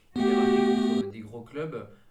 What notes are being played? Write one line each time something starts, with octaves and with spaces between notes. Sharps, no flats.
A3 B3 F#4 G4